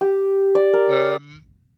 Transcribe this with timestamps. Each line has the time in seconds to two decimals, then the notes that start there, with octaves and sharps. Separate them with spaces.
0.01 G4
0.55 D5
0.73 A#4